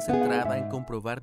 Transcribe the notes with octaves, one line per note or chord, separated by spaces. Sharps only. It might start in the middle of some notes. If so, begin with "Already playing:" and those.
Already playing: E5
B3 G#4 F#5
F#5
G#5
G#2 E5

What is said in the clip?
centrada en comprobar